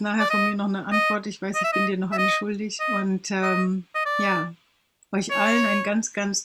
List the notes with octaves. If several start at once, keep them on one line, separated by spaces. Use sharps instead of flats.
D5
D#5
D#5
D#5
E5
D#5
E5
D#5
D#5
D#5
D#5
D5
C#5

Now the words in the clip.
nachher von mir noch eine Antwort. Ich weiß, ich bin dir noch eine schuldig. Und ähm, ja, euch allen einen ganz, ganz